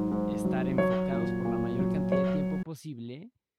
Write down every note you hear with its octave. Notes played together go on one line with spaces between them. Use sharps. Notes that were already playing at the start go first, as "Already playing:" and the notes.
Already playing: G#2 F#3
G#2
F#3
F#3 C#5
A#2
A#2
F#3
F#3 C#5